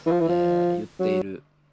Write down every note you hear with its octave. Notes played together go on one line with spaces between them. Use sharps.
E3
F3
E3
F3
F#3